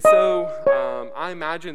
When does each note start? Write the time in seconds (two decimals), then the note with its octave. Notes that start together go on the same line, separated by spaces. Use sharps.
0.05 D#5
0.67 C#5